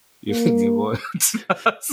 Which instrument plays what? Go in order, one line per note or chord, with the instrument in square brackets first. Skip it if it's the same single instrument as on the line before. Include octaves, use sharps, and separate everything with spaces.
[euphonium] A#3